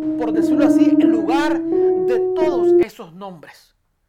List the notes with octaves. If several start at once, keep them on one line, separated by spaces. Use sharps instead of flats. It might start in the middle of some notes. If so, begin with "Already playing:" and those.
Already playing: D#4
E4
D#4
D4
D#4
E4
F#4
F4